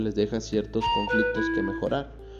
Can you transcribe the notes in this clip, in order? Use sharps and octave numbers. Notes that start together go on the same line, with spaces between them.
A#5
B4
E4